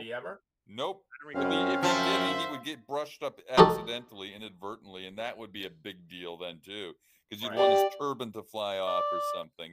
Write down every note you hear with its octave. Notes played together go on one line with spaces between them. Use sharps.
F#2 C4 C#4 F5
F#2 F3 C5 E5
D#4 F#4 G4 A4 D#5
G4 D5
D5